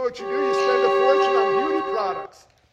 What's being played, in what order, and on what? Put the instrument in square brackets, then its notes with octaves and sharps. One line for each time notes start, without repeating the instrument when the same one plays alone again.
[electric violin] G4 C#5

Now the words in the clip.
what you do? You spend a fortune on beauty products.